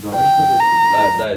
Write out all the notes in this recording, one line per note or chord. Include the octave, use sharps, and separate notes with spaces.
G5
A#5